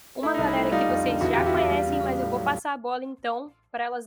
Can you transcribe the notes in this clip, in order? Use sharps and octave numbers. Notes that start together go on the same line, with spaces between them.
A3 E4
D#4
C2
E4
A3
G3 D#4 F4
F2
D3
E2 E4 F#4
F4 G4
E2
E4 F#4
E2 F4 G4
G3
C#3
G3
A2
F#3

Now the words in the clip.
Uma galera que vocês já conhecem, mas eu vou passar a bola então para elas